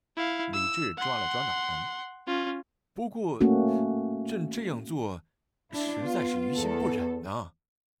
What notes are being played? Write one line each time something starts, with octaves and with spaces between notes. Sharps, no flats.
E4 F5
E6
F#5 C6
C#4 F4
A3 A#3 C#4 F#4
D4 E4
B3 F4
E2 A4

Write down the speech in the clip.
李治抓了抓脑门，不过，朕这样做，实在是于心不忍呐。